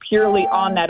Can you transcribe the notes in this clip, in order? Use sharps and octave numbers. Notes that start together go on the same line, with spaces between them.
A3 G5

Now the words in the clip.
purely on that